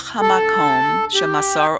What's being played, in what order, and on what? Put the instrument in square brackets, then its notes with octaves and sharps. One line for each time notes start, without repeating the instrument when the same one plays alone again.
[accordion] A4
G4